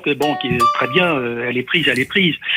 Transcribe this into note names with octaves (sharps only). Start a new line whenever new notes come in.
F#4
D5 D6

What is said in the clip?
que bon, qui est très bien, euh, elle est prise, elle est prise.